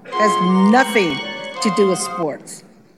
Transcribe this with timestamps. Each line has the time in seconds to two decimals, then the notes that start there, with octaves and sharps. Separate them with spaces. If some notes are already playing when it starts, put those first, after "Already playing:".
0.12 F4 G#4 F#5 C6
0.47 B4 A#5 D6
0.77 C#6 F#6
1.19 C#5 D5
1.55 C5 F5 F#5 D#6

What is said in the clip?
Has nothing to do with sports.